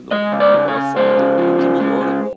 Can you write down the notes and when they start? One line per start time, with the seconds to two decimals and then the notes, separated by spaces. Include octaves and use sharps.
0.11 G#3 D#5
0.32 C#3
0.40 D5
0.54 C#3
0.68 C#5
0.75 C#3
0.96 G#3 C5
1.17 C#3
1.38 F3
1.59 C#3
1.80 G#3
2.01 C#3